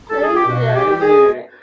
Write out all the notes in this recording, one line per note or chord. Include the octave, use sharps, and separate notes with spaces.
A4
G#4
G4
B2 F#4
G4
G4
G#4